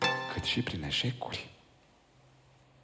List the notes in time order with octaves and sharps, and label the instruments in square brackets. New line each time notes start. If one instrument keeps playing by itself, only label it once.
[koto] C3 A5